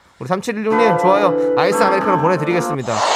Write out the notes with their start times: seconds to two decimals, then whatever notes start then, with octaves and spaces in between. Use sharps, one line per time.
0.70 D3 F3 B4 F5
1.14 E3
1.71 G3 A3 C4 G#4
2.01 D4
2.51 A#3 F4